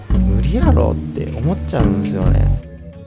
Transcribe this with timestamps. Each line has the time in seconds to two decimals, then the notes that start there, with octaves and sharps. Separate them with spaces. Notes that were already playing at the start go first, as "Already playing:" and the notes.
0.10 A#1 F#3
0.62 D#2 D3
1.80 D3 G#3
2.21 F#1 C#3